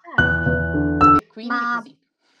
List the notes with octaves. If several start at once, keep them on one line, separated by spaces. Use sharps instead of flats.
E2 F#6
E2
D3
D3 E6